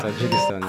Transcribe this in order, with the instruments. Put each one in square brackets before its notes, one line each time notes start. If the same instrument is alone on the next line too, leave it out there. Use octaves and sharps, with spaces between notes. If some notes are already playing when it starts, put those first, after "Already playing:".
[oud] D#3
F3
[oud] G3 [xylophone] A#5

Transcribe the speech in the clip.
Tadschikistan, ja.